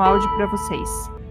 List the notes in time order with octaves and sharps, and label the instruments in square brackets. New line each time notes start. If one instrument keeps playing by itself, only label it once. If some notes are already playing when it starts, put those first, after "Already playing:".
[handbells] A4 B5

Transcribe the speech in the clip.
áudio para vocês.